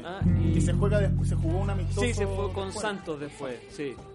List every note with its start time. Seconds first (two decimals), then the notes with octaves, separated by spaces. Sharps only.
0.21 F#1 F3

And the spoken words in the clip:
¿ah? Y, Que se juega después, se jugó un amistoso. sí, se fue con después. Santos después, sí.